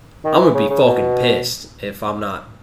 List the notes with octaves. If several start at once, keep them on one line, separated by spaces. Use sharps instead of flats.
D#3
E3
C#3
C#3
B2